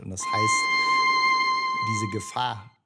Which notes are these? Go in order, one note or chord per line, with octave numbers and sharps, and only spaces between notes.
C6 C7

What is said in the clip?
Und das heißt, diese Gefahr,